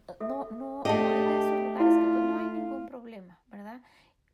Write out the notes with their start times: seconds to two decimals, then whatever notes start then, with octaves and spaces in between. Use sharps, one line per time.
0.20 A4 E5
0.85 A3 D4 G4 G#4 D#5 F#5
1.27 A5
1.80 E4 F4 D5